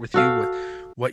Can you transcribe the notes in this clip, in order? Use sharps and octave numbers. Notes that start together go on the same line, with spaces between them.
F#4 A4 F5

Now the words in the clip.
with you with what